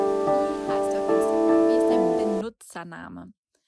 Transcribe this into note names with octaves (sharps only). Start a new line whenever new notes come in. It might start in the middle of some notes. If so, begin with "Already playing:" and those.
Already playing: G3 A3 D4 G4
G3 D4 G4
G3 D4 G4
A3 E4 A4 D5
A3 E4 A4 D5
B3 F4 B4